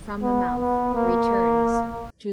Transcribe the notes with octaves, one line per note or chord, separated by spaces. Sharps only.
B3
B3
A#3